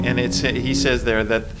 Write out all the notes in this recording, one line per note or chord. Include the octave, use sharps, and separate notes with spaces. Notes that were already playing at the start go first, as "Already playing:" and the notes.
Already playing: F#1 F2 C#3 F#3
C#3 F3